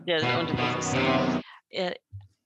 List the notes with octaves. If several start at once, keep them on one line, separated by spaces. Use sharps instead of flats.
F#2 B2 D#3 F#3 B3
B2
C3